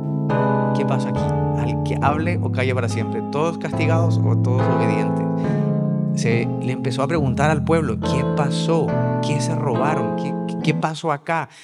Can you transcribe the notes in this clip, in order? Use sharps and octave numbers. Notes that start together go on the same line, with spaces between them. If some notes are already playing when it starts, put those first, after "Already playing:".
Already playing: D3 G#3 C4 E4 A4
C3 G#3 D4 G#4 B4
F2 D3 A3 D4 G#4
G#2 F3 B3 F4
G#3 C4 G#4
A2 F3 A3 C4 E4
E3 A3 C4 G#4 B4
D3 F3 G#3
B2 A3 C4 G#4
F2 C3 F3 G#3
E3 A3 D4 A4 C5
B2 A3 D4
F3 A3 E4 G#4 C5
E3 B3 D4